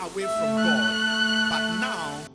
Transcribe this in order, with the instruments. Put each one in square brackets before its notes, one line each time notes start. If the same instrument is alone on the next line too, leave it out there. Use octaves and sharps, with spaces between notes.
[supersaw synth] A3 [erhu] E5
[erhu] F#6